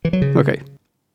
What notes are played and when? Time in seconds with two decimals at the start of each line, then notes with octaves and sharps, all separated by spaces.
0.05 E3
0.13 F#3
0.22 C#3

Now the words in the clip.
Okej.